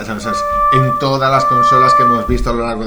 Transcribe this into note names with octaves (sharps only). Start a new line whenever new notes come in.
D5
D5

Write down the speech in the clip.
o sea, o sea, es- en todas las consolas que hemos visto a lo largo